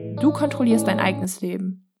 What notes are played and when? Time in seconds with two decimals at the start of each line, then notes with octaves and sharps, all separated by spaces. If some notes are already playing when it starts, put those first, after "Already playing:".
Already playing: A2 E3 G#3
0.17 D4
0.44 C#4
0.70 A2 E3 G#3 D4
0.85 C#4
0.98 D4